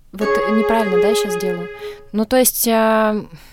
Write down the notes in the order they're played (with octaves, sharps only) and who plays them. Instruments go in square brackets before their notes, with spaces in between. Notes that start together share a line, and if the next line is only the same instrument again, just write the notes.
[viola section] G#4 [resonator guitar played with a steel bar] C#5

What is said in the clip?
вот неправильно, да, я сейчас делаю. Ну, то есть, а,